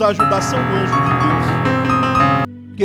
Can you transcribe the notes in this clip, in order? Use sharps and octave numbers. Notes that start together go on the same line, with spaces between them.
C#3 E6
E1
E1
E1
C#3 C#6
E1 D#6
C#6
E2
E1
C4
C4 D#6
C4
C#3 D#6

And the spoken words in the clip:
ajudar são anjos de Deus que